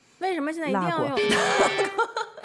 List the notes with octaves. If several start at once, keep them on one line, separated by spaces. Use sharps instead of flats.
G#4 A4 D5
G4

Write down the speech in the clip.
为什么现在一定落过要用？